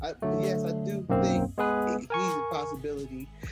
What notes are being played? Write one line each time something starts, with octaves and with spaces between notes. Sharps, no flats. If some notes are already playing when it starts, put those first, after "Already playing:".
D3 F#3 A3
B1 F#2 A#3 C4
G#3 B3 G#4 B4
A#4 G#5 C#6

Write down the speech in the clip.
I yes, I do think he's a possibility,